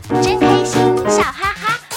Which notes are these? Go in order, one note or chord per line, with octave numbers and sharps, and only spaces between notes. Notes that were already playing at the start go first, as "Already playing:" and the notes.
B2 A#3 D4 F#4
B2 A#3 D4 F#4
B2 A#3 D4 F#4
G#3 D#4 G#4